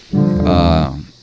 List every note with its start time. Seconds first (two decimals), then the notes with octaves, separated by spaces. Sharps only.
0.13 D3 F3 G3
0.35 D#2
0.58 D#2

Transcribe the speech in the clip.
uh,